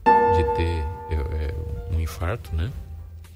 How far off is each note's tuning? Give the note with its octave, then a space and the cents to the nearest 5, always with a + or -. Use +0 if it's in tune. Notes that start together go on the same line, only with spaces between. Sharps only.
A#3 +35 A5 +0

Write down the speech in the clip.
de ter é, é, um infarto, né?